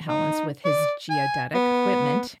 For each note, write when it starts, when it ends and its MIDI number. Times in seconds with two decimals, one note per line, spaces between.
0.08 0.45 63
0.65 0.92 74
1.10 1.43 80
1.54 2.23 59